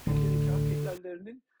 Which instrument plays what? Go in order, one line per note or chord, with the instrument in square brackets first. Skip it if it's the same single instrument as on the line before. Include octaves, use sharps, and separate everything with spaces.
[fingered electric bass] A1 D2 [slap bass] D3